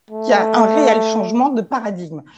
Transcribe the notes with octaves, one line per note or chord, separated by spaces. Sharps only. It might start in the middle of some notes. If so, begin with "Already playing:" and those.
A3